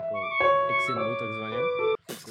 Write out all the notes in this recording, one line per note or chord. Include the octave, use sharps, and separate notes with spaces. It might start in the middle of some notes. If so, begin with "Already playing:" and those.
Already playing: E5
C#6
D6
C#6
C#5
C#6
E6
C#5 D6
B4
A4